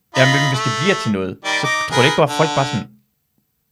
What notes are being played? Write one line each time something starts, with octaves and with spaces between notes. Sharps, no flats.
D#4 F4 B5
A3
D#3 G3 D5
D#4 D6
G#4 A#4 B4
D3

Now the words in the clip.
Ja, men hvis det bliver til noget, så tror jeg ikke bare, at folk bare sådan